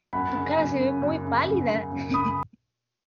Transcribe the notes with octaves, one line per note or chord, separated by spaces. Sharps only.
F#2 F#5 B5
C#3
F#2
C#3
F#2
C#3
F#2
C#3
F#2
C#3 B5 D#6